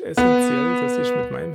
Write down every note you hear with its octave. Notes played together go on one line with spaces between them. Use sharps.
B3